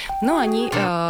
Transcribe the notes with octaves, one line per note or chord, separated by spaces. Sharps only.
G5
F#4 G#4
B2 A#3 D4 F4 A4 A#4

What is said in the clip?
но они,